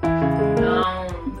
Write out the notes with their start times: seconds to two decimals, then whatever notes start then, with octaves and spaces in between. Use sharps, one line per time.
0.03 E3 E4
0.22 C#3
0.39 G#3
0.57 A#3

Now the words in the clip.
Então,